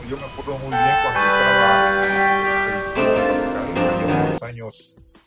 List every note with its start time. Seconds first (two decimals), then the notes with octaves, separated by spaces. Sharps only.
0.17 D#5 B5
0.72 A4 F#5 G5 C6
1.15 G3 B4 G#5 C#6 D#6 G6 A6
1.60 G4 F5 A#5
2.02 D#4 F#4 G4 G5 B6
2.45 G4 A#4 E5
2.95 G3 A3 C4 D4 D#4
3.16 A#3 F4 A4
3.75 G2 F3 C4 D4 A#5
4.08 D#3 F#3 B3 C#4